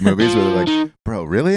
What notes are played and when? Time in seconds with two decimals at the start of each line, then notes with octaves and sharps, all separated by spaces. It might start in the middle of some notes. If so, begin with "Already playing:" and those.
0.21 F3
0.67 D#3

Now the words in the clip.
movies where they're like, bro, really?